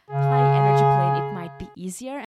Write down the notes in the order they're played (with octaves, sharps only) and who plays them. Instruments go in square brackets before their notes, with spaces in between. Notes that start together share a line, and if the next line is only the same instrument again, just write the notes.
[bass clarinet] C#3 [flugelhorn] G#4